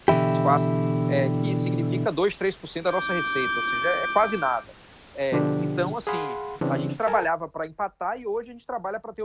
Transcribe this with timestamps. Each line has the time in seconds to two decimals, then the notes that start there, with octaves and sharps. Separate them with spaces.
0.08 B2 D3 E3 E4 G4
2.89 D6 G6
5.32 B2 D3 F3 D4 G4
6.07 G#4 F5 F#5 B5 C6
6.61 C#3 E3 C4 D4
7.07 A4 A#4 G#5 A5